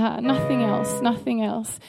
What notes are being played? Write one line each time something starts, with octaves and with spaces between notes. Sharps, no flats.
C#3 G#3 B4 D#5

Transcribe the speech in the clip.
her. Nothing else, nothing else.